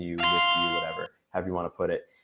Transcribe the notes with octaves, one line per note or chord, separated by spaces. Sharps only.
F5 C6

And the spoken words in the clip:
you, with you, whatever, however you want to put it.